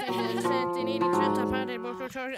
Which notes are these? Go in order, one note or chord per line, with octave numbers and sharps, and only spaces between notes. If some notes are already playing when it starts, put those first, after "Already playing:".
A#2 F#3
F3
A2
F3
G#2 F#3